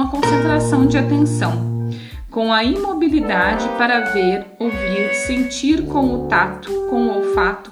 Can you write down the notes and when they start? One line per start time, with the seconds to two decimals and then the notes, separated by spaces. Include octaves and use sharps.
0.23 A#2 A#4
3.20 B3 D4 A4
3.51 A#3 C4 D#4 G4 B4
3.88 A2 F#5
4.63 B3 C#5
5.75 D2
6.69 G4